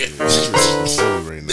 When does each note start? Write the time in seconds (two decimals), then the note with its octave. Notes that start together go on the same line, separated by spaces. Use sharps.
0.20 D#2 D#3
0.54 D3 E4 B4 C5 A#5
0.98 B2 E3 G4 A#4